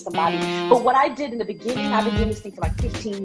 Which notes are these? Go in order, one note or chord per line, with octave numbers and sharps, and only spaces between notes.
F#3
F3
G#3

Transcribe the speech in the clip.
somebody. But what I did in the beginning, I've been doing this thing for like 15